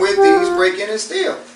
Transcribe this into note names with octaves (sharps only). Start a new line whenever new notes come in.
G4
F4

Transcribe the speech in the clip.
where thieves break in and steal.